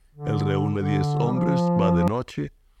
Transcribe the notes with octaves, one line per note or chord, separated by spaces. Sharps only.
D3
D3
G3
F3